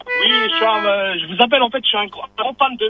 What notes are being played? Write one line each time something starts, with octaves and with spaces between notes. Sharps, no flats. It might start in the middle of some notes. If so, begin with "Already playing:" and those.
B4
A4
E4
E4